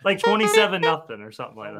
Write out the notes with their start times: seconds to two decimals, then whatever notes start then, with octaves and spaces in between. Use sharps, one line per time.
0.24 A#4
0.43 G#4
0.53 A4
0.83 A#4